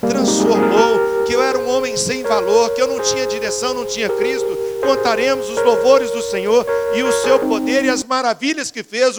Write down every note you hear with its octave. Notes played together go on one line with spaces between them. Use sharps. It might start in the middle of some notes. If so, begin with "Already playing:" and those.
G3 A#3
G#3 C4
D#4 G4
G#4
A#4
G#4
A#4
F4 G#4
G4 A#4
G#4 C5
A#4 C#5
G#4 C5
G4 A#4
G#4 C5
A#4 C#5
A#4 C#5
A#4 C#5
G#4 C5
C4 D#4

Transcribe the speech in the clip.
transformou, que eu era um homem sem valor, que eu não tinha direção, não tinha Cristo. Contaremos os louvores do Senhor e o seu poder e as maravilhas que fez.